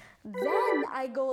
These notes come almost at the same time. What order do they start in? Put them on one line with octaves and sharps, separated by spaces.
B4 B5 G4 D5 A4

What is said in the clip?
Then I go